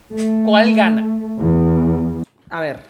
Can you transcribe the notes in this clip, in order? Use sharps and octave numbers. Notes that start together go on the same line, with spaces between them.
A3
E2